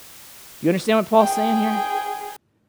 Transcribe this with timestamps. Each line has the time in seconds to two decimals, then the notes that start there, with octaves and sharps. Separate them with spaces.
1.19 G#4 G5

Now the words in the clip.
Do you understand what Paul's saying here?